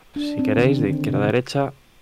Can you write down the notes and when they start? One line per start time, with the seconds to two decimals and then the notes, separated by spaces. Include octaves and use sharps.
0.16 D4
0.39 C4
0.57 D#3
0.63 D3
0.86 D3
1.10 C3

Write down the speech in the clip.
Si queréis, de izquierda a derecha,